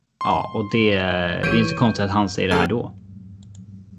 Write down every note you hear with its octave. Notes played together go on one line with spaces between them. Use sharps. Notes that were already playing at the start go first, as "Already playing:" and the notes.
C6
A#1 E3 C#5 G6 D7 D#7
C#3 A#3 A4 A5 F6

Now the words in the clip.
Ja, och det, det är inte så konstigt att han säger det här då.